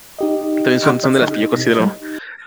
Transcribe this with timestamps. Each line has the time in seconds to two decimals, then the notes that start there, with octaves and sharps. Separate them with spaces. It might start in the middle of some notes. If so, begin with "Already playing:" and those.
0.19 D#4 G4 D#5